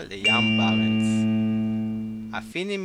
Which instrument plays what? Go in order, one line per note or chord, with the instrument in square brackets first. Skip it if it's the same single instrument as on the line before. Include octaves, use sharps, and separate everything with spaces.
[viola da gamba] A2 [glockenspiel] D7 F7